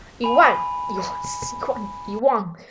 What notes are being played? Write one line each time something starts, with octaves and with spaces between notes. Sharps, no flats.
G#5 B5